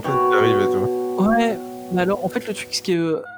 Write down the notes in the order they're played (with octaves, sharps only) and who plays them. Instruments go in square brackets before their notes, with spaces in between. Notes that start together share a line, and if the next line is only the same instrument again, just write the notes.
[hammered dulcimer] B2 F#4 C#5 G5